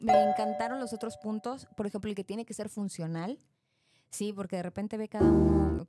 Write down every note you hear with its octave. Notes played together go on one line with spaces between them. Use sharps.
D5 F#5
D#2 E4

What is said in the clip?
me encantaron los otros puntos. Por ejemplo, el que tiene que ser funcional. Sí, porque de repente ve cada uno,